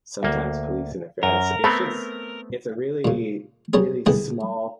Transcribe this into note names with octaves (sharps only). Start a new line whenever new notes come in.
D2 A#3
F#2 A#4
A3 B3 C4 B5
A#2 C#3
F#3 G3 B3 C#4 G#4
C2 D3 B3 G4 G#4 B4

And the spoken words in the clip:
sometimes police interference. It's just it's a really really small,